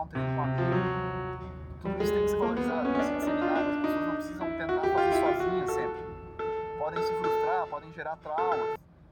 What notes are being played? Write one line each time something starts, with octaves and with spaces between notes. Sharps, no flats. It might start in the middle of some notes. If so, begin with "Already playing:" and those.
C3
C3
F3
F#3
G3
G#3
A#3
B3
B3
C#4
C#4
D4
D4
D#4
F4
D4
D#4
E4
F#4
G4
F4
E4
F4
F#4
A4
A4
A4
A4
A4
A4